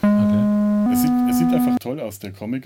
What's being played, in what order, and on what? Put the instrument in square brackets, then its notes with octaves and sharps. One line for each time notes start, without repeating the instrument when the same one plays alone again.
[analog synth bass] G#3
B3